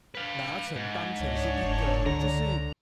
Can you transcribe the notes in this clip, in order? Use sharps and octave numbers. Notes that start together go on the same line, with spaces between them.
B4 F5
G#2
C#2 D4 C#5
F#1
C#2 D3 A#5